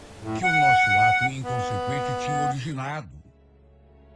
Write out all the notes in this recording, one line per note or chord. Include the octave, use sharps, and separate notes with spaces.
A2
F#5
B3